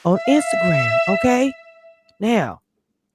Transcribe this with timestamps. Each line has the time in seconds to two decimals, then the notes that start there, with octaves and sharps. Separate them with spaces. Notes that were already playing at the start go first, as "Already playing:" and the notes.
0.14 E5
0.25 F5
0.37 E5